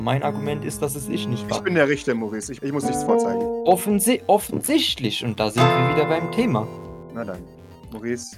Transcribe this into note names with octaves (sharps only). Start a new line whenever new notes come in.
A2 G#3
G#2 G#3
D3 B3
A#3 A#4
E2 C3 F4 A4